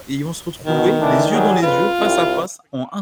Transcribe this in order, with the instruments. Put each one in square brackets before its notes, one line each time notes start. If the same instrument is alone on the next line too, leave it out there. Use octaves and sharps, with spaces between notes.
[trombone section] B2 [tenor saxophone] D#3
[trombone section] E3 A3 D4
F#3 G3 G#4
[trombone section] F2 C#3 B4 [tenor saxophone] F4
[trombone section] C2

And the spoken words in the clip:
Et ils vont se retrouver les yeux dans les yeux, face à face, en un